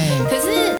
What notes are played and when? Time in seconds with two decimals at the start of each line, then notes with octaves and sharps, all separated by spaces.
0.10 C5
0.19 A#4
0.25 D#5
0.31 C5
0.43 D#4
0.56 F4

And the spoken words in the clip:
可是